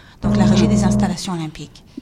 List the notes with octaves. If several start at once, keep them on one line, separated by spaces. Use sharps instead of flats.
B1 G#3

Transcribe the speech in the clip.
donc la uh-huh. régie des installations olympiques.